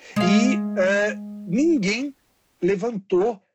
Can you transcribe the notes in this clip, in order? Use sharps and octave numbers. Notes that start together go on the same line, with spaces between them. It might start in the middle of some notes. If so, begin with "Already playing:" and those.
G#3 F5